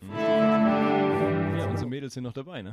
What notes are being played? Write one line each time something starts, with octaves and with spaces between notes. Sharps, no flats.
D3 A3 E4 A4
D3 G3 D4 G4
G2 E3 G3